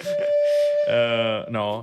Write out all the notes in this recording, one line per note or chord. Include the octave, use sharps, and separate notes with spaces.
D5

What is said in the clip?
no.